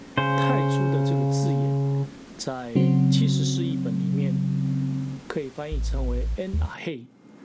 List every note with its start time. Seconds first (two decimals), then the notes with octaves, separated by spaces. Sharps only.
0.17 C#3 C5
2.75 C#3 F#3 C4
5.72 A1
6.53 D#2